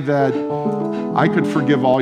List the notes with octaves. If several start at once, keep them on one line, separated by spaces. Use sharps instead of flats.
A4
D4
D3
G#3
E4
B3
E3
G#3
D4
B3